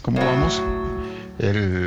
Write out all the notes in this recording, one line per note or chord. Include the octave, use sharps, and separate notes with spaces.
A2 F#3